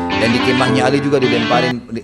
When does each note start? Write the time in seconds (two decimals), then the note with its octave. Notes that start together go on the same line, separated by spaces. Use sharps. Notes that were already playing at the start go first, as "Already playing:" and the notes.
Already playing: F2
0.11 G2 G3
0.21 A3
0.30 B3
0.39 G2 C4
0.49 D4
0.58 E4
0.67 A2
1.24 D3 D4
1.33 F3
1.42 A3
1.51 E3 B3